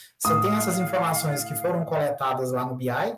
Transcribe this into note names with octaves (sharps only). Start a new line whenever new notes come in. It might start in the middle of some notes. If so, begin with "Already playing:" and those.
A2 F5 D#6